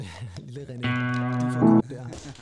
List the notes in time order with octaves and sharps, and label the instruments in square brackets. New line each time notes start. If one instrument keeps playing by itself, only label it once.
[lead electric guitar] B2
[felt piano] E3 A3